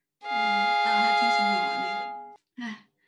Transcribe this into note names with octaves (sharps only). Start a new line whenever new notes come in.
G#4 F5